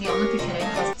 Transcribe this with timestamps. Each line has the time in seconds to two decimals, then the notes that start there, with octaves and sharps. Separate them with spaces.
0.05 G4 G#4 A#4 C#5
0.39 C3 D#3 F3 C5
0.60 G#3 A3 C#4 D#4 C#5 F5
0.74 D3 G3 C4 G4